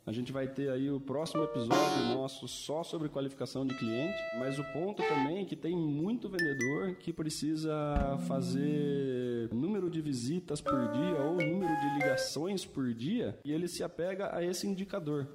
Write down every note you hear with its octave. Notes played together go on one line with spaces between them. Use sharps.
A#4 D5
F#3 D4 E4 F4 G#4
E5
F#4 A4 G5
A6
B6
F3 B3
D4 C#5 D#6 E6
C5 C#7 F7
G#5
C5 F#5 C7